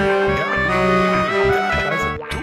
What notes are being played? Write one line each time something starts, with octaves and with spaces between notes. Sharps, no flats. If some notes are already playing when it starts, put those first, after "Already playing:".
Already playing: G3
C5
C5
C#5
D5
F#3 D#5
G3 E5
F#5
G3
E5
C#5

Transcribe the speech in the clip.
Ja, cool, cool, cool. Ja, Scheiße. du,